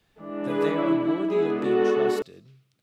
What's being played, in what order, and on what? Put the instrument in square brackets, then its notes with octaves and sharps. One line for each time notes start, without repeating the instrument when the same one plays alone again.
[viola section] E3 G#3 D4
G#4 B4
E4
E4
G#3 B3 D4 E4 G#4
F#4 A4